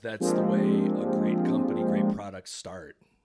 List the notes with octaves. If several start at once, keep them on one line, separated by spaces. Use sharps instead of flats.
F3 G#3 A#3 C4 D4 G4